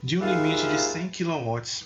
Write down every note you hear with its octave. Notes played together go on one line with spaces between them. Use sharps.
D#2 G#2 F4 B4 E5 F5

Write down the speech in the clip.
de um limite de 100 kW